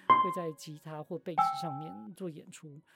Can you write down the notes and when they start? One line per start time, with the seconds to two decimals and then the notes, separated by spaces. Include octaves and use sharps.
0.10 C6
1.38 G5 G#5 E6